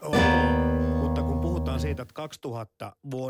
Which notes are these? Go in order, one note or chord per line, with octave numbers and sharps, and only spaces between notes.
D#2 G#2 B3 D5